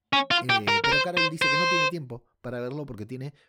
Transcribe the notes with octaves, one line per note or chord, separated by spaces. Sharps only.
C#4
F4
G4
A#4
A#4
C5
C5
C5